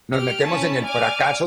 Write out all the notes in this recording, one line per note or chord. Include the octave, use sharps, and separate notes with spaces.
G4 F6
C#4 E4 A5
D5 G#5 D6 F6